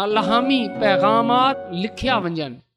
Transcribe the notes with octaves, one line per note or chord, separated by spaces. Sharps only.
G#2 F#3 A#3 C#4 E5
F#5
F#5
F#5
C#3 E3 A#3 C#4
F#2 D#3 F#3 B3 F#5
B2 G#3 C#4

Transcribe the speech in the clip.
अलहामी पैगामात लिखिया वञनि